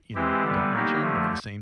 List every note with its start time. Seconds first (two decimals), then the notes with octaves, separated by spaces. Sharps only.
0.15 E3 G#3 C4 E4 G4
0.43 D3 G3 B3
0.72 F#3 A#3 D#4 G4
1.01 D3 F3 A3